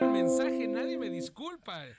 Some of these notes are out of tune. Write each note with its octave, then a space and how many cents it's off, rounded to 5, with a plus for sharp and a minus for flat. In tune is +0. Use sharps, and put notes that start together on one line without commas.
C4 -5 E4 +35 C5 +0